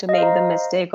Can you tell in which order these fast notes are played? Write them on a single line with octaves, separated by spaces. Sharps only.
D#5 F5 C5 A#5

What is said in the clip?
to make the mistake